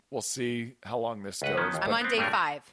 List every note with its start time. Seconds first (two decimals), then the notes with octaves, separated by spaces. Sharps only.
1.42 C#2 B4 F#5
1.57 D#3 F3 B3 C#4
1.74 D#2
2.01 B3 C4
2.18 G2 G3 A3 G#4 A#4 C#5
2.34 A#5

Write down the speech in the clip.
We'll see how long this goes. I'm on day five.